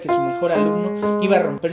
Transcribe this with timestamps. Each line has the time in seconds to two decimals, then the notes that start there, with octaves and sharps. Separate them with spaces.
0.09 F4
0.55 G#3
1.02 G#3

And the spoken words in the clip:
que su mejor alumno iba a romper